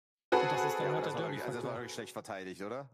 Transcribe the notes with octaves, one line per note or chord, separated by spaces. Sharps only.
C4 F#4 G#4 A4 B4